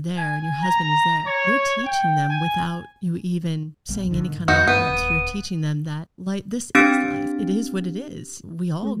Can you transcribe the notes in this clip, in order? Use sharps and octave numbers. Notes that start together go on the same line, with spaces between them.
G#5
A#5
C#5
G5
G#5
A#1 G3 B3
G#2 D3 D#3
F2 B3 D#4 F#4 G6
G2 E3 B3 D#7
D#1
C4 D4 G4 F6 A6 D7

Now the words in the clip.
there and your husband is there, you're teaching them without you even saying any kind of words. You're teaching them that like this is life. It is what it is. We all mm-hmm.